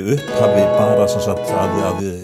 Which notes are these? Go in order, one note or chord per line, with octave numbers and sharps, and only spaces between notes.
C#5
B2 G#3 B3 B4
C#5
C#5
B4
B4
E3 A3 A4
B4
G#5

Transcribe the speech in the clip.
upphafi bara sagt, að, að